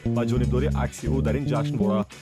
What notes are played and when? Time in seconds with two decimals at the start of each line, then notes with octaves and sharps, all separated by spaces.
0.06 A#2
0.36 C#2
1.06 D2
1.46 D3
1.80 G3